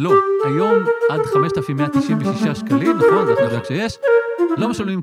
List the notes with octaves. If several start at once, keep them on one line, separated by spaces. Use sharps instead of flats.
G4
A4
A4
A#4
A#4
A#4
A4
G4
D4
C#4
A3
G3
A3
C#4
E4
A#4
G4
A4
A#4
C#5
C#5
A#4
F4
E4
A3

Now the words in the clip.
לא. היום עד 5,196 שקלים, נכון? זה הכי נכון. מדויק שיש. לא משלמים